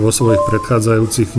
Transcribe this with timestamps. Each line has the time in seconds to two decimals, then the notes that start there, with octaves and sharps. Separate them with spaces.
0.20 B5
0.29 D5
0.38 C6